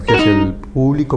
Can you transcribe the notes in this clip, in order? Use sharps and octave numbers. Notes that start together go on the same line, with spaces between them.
A#4
F#4
D#4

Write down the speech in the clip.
fui hacia el público